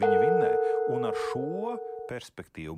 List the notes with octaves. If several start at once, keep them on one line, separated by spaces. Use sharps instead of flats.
A4 A#4 F#5